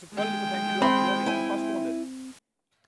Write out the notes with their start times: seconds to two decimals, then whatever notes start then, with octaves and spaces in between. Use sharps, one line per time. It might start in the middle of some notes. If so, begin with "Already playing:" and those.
0.14 G#3 G5
0.82 C4 B5 C6
1.26 E4 G#5